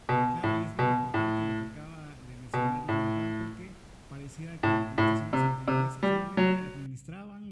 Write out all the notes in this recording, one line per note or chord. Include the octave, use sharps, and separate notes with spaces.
B2
A2
B2
A2
B2
A2
A2
A2
C3
C3
G3
F#3